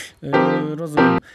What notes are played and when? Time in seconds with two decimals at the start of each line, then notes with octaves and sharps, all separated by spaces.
0.33 F3 C4 G4 A#4
0.97 F3 C4 G4 A#4